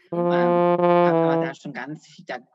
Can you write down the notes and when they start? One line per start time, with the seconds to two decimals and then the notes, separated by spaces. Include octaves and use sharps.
0.13 F3
0.78 F3
1.10 E3